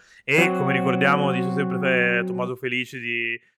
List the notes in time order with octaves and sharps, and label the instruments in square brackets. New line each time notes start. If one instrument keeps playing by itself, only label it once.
[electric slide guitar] F#3 C4 F#4